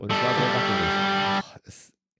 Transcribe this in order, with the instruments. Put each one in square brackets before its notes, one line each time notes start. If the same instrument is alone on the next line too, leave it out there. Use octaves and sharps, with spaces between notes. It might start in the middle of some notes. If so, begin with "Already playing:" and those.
[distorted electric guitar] G3 A4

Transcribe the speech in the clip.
Und es war sehr Und- wackelig. Oh, es,